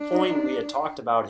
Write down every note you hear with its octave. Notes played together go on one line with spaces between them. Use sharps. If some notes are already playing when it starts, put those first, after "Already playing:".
Already playing: D4
D#4